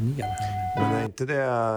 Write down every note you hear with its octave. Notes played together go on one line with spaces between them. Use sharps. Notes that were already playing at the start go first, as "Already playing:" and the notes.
F#5
C#3 B4